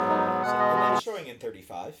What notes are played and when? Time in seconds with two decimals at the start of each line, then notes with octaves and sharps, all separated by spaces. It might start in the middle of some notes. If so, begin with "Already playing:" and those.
Already playing: G#2 F#3 B3
0.09 D#4
0.43 B2 G#3 B3 F#5
0.59 D#5
0.76 D#5